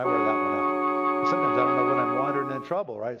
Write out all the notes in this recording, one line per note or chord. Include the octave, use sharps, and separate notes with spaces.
F#3 D4 G#4 C#6